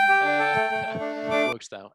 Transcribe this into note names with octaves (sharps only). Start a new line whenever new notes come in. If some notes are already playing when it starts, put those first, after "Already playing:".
Already playing: G5
G4
D4
A4
A3
A3
A3
D4
A3
D4 D6